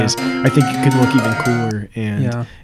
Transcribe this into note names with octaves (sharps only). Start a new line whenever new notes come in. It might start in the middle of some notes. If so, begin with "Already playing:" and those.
Already playing: A#2
C4 F5
C4
F#5
C3
F#5
A#3 F5
D#5
F5
D#3
F#5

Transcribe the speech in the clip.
days. I think it could look even cooler, and Yeah.